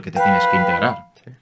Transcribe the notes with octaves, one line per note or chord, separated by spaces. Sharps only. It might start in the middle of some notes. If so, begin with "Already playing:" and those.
B4 F5 G5 B5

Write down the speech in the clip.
que te tienes que integrar.